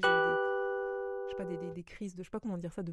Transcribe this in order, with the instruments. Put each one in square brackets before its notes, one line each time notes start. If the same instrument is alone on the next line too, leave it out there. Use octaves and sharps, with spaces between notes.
[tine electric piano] G4 B4 F#6